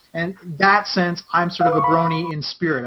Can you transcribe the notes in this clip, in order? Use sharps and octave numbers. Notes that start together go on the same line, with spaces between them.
F5
B4
D6
C#6
B5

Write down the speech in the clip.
And in that sense, I'm sort of a brony in spirit.